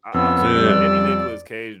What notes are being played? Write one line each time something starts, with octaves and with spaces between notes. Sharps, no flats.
F2 B3 C#4 F4 E6
G3 D5